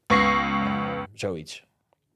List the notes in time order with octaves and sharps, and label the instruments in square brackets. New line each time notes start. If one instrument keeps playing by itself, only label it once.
[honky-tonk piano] C#2 B3 C#6 A#6 C7